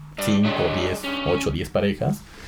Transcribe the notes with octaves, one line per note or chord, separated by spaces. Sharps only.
G2 D5
F2 G3 G#3 D4 C#5
G2 C#4